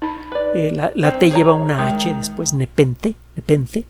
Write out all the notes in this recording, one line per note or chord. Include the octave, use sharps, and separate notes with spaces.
D#4 B5
B4 D5
C4 D#4 C5
G#4 C#5 A#5
D#3 G#3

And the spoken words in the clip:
Eh, la, T lleva una H después nepente, nepente.